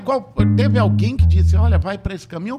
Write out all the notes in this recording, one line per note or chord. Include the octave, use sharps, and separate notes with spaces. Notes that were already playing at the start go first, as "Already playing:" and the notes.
G#2 G#3 D4
E2